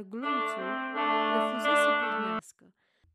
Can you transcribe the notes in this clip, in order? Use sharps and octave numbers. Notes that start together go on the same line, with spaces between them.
A3 D4
C4
A3 D4
A3 D4
A3